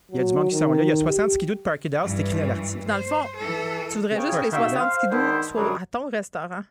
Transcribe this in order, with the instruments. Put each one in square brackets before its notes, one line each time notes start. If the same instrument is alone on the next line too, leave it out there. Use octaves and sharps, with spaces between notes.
[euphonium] F#3
D#3
G4
[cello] G2 E3
C5
E3 A4
[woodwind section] C#3 G5 G#5
D#4 F#4 E5 F5 G5
C5 F5
D#3 G#3 B3 D4 E4 C5
F#2 D3 F#3 G3 C4 G#4